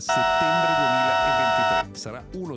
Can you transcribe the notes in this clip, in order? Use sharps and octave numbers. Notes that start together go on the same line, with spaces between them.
E5 F#5 A#5